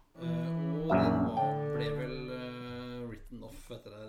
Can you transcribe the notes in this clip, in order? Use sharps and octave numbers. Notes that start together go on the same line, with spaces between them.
E3
A#1 F#2 E5
D3 G5